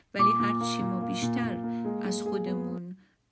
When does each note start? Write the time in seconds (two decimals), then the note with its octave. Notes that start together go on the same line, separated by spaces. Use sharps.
0.19 A#2 D6
0.40 A#2
0.61 A#3
0.81 A#2
1.01 A#3
1.22 A#2
1.43 A#2
1.64 A#3
1.85 G#3
2.05 G#3
2.26 G#4
2.46 B3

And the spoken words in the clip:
ولی هرچی ما بیشتر از خودمون